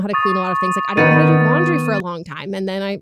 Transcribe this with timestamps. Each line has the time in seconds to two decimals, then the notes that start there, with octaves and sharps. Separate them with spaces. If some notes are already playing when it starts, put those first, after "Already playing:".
0.13 C#6 D#6 A6
0.97 D#3 B3 A6 D#7